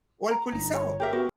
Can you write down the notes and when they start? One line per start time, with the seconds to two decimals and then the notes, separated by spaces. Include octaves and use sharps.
0.31 A#5
0.52 G1 D#4
0.73 C#5
1.00 G4 A#4 E5
1.13 B3 F#4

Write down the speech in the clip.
o alcoholizado.